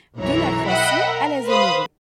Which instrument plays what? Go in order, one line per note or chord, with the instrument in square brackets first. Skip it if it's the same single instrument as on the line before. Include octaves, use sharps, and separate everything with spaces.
[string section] B1 F#2 E3 E4 C#5 A#5
D#5 E5 F#5 G5 B5
A#4
B4 C5 F5 B5 D#6